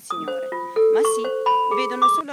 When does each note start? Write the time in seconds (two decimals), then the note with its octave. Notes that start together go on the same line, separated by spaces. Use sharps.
0.10 D#6
0.28 C5
0.52 F4
0.76 A4
1.05 C#6
1.24 C5
1.46 B5
1.71 G#4
2.02 D6